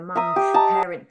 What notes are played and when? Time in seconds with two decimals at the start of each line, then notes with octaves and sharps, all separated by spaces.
0.15 E5 A#5 D#6
0.36 G4
0.54 D#5 A5 A#5